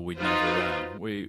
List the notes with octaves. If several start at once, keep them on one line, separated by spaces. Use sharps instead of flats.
D#4 F4 F#4 B4 C5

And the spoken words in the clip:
we'd never row." We